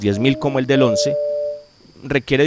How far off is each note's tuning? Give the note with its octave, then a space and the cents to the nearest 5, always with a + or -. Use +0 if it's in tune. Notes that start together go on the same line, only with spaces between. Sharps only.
D#4 +0 D#5 +0
A4 +0 D5 +0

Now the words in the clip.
10 mil como el del 11, requiere